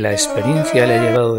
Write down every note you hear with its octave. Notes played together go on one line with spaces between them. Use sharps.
D#4
D4
C#4
D4
D#4
E4
D#4
F4
E4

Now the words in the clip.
la experiencia le ha llevado